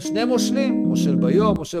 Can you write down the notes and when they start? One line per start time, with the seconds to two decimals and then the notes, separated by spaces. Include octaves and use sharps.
0.05 D#4
0.21 B3
0.37 G#3
0.53 B3
0.69 D#4
0.85 F3
1.01 F3
1.18 G#3
1.34 B3